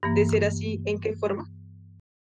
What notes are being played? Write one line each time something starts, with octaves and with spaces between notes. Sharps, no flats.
G2 E3 A#3